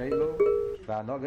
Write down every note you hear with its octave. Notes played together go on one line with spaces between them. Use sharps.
A#4
G#4
A#4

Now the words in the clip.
אלו והנוג